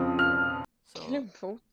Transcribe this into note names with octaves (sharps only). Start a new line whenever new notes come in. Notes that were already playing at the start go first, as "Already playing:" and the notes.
Already playing: F2 C#3 F3 C4 F4 D#6
F6